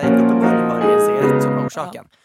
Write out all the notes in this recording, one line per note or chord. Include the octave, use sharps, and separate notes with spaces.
A#2 F3 A#3 C#4 F#4
F3 A#3 D#4 F#4
G#3 D#4 G#4
C#3 G#3 B3 D#4 F#4